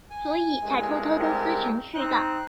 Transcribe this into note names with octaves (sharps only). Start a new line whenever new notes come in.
G#5
C2 G2 G#3
C4 G4 A#4
C4 D#4 F#6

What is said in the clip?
所以才偷偷跟思辰去的。